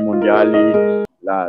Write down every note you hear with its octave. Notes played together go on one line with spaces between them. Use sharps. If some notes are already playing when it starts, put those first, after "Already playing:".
Already playing: D#5
F4
A#4
G#4 D#5
D#5
G#3 A#4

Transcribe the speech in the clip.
mondiali la,